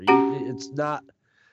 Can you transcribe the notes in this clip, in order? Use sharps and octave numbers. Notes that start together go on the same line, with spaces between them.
C#4 F#4 G4 F#5 A#5